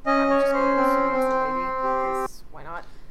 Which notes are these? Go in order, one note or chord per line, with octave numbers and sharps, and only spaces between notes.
C#4 D#5
C#5
C#4
C5
C4
C4
C4
G4